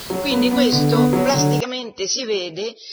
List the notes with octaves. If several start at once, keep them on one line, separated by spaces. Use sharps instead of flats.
F#3
B3
B3
D3
B3
F#3
D3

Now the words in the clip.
Quindi questo plasticamente si vede